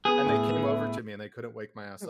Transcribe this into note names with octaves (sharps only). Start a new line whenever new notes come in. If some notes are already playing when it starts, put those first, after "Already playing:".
B3 G#4
A2
B3
E4